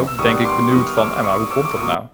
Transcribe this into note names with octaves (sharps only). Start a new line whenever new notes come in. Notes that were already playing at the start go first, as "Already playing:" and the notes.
E6
D#3 G3 B3 C#6 D#6
C6 D6
C#6 D#6
F6
D6 E6
C#6 D#6
D6 E6
D6
A#2 F#3 C#6 D#6